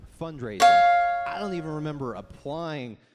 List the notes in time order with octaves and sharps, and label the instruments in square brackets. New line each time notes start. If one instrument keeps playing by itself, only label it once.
[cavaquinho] C#5 F5